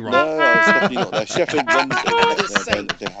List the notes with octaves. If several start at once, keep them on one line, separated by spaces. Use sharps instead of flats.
F4
E4
E4
F4
F#4
A#4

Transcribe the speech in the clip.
wrong. No, it's definitely not there. Sheffield Wednesday won. The They- they- Saint.